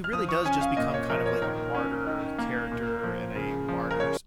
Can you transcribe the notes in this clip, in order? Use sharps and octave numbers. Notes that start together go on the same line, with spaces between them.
F6
F3 D#6
C#6
C#4 G#5
F5
A#2 D#5
C#5
F3 A#4
C#5
D#3 A#4
C#4
D#3
A#3
A#2
F3
C#3
F3
A#4
C#3 C#5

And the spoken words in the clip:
really does just become kind of like a martyr character and a martyr,